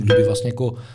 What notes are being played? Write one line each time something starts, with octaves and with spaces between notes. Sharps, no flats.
B4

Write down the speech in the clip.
kdo by vlastně jako